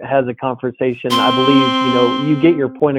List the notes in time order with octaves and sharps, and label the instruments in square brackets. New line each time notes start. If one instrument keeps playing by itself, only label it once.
[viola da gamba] C4 [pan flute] C6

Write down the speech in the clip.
has a conversation i believe you know you get your point